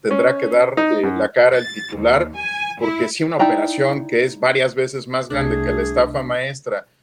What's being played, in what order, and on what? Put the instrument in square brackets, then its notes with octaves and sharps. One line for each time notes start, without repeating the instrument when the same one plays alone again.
[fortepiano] C#4
D#4
F#2
[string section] A6
D#2
G#5
E4
[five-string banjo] D#4 E4 D5 G5 A#5
[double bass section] C2 A3 [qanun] D4 [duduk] G#4